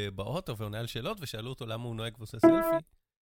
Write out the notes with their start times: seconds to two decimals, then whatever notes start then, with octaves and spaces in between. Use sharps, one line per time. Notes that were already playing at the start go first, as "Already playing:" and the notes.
2.43 E4